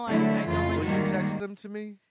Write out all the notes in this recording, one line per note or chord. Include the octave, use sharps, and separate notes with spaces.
D3 F#3 A3 E4
F2 C#3 E3 F4
G#2 D#3 G3 A#3 F#4